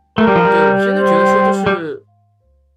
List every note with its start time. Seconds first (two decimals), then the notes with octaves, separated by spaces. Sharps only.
0.18 A3 A#4
0.27 G3
0.35 F3
0.45 G3
0.97 C5
1.66 G3